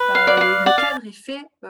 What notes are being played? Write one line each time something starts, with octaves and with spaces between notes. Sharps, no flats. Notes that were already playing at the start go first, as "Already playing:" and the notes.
Already playing: B4
F5
D5
F#5
F5
D5 F#5
F5